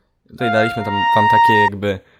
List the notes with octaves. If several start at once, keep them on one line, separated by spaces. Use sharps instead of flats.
F5
A#5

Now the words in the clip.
Tutaj daliśmy tam wam takie jakby